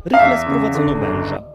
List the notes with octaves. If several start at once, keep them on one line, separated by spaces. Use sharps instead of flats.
F5
E2 E5
C#3
D3
G1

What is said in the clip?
Rychle sprowadzono męża.